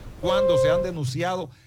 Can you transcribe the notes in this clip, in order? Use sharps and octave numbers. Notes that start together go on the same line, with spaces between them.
C5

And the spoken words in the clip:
Cuando se han denunciado